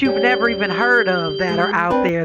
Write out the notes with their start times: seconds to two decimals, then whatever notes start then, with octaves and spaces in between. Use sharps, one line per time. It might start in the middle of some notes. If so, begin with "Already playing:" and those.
0.05 G3 C#4 G4
1.49 G#3
1.90 C4 D4 B4